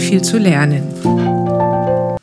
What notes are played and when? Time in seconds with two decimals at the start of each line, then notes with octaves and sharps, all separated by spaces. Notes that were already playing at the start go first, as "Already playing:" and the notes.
Already playing: C3 F3
1.05 A#2 F3 A5
1.26 G5
1.46 D5
1.60 A5
1.73 G5
1.87 C5